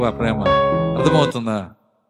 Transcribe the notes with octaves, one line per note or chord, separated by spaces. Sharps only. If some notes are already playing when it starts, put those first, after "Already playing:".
Already playing: C#2
C#2
C#2 C#5
E3
C3 C5
B4
C5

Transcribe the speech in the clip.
ప్రేమ. అర్థమవుతుందా?